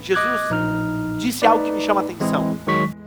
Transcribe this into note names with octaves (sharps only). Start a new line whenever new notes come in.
D#5 D6 F#6 G#6
A#1 D#4 F6
D#4 B4 D5
E3 G#3 C4 E4 G#4
D#3 F#3 G#3 C#6 B6